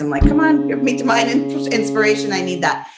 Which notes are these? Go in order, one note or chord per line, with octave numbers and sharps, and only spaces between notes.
C#3 D4 E4